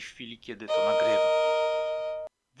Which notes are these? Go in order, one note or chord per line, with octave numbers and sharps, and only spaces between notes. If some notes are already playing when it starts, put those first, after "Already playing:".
A#4 D#5